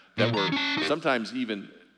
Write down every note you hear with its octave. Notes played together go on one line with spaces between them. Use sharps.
A#2
E3 A#5
C#4 A5
D#4 G4